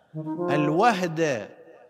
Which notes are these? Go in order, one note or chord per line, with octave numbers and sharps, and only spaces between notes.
D#3
D#4
F3